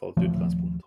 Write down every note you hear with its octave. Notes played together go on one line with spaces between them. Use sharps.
D#1 F3 A3 C#4